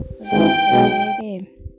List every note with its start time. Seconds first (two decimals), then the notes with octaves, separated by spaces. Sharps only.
0.31 G#1 G#2 E3 G5
0.71 B1 B2 G#3